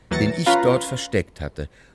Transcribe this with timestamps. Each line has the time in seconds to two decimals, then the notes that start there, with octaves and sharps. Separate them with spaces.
0.11 D#2 E3 F#3 A6 A#6 C#7
0.46 C#4 F4 B4 F5 A#5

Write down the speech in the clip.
den ich dort versteckt hatte